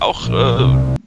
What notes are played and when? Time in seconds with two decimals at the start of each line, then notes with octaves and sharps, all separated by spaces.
0.19 A#1
0.58 C2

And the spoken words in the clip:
auch äh,